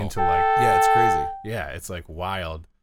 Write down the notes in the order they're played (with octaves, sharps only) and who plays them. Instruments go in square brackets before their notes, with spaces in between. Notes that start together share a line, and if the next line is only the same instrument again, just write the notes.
[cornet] A4 [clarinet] G5